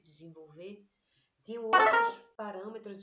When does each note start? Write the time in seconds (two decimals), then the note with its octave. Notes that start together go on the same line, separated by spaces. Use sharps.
1.73 F#4
1.80 A4
1.86 E5
1.93 A#4